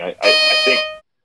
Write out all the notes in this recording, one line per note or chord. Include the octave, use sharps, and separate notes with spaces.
D#5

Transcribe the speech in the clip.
I, I, I think